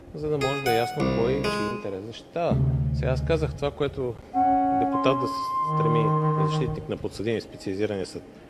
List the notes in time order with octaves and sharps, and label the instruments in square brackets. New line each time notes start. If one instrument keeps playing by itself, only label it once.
[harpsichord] G#4
F#5
C2
G#3
[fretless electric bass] D2 C3 A3
[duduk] C#4 [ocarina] F#5
[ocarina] C6
[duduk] D#3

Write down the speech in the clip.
за да може да е ясно кой чий интерес защитава. Сега аз казах това, което депутат да се стреми защитник на подсъдими специализирания съд